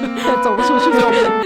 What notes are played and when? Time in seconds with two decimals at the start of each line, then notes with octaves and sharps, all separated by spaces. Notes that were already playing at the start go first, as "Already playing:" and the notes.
Already playing: A#3 C4
0.24 B4
0.57 B3 C#4 B4
0.74 C4 D4
0.81 B4
0.91 B3 C#4 A#4
1.08 A3 B3
1.24 G#3 A#3 A4